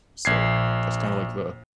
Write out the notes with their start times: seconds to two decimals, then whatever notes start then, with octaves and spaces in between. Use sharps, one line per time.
0.25 A#1 G#6 C7